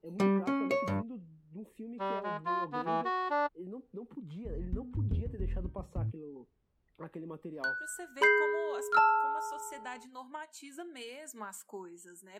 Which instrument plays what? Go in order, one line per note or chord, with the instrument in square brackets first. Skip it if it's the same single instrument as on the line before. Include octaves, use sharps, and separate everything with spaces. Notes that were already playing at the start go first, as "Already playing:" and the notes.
[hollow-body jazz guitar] G3
C#4
C#5
G2
[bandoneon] G3
G#3
F4
B3
E3
F#4
D4
[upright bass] F1
B3
G#2
E2
F2
E1
D#4
F3
A2
[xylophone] F#6
G#4 B5 G6 C7
A5 E6 F6